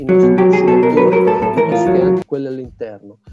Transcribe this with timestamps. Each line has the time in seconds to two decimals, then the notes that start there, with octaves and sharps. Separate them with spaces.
0.09 F#3
0.23 B2
0.38 F#3 G4
0.53 F#3 G#4
0.67 B2 A4
0.82 B2 A#4
0.97 F#3 B4
1.12 F#3 A#4
1.27 A2 A4
1.42 A2 A4
1.57 E3 A#4
1.71 A2 F4
1.86 F#3
2.01 F#3